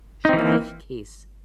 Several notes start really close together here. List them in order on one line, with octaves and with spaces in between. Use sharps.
D#4 C4 E3 A#3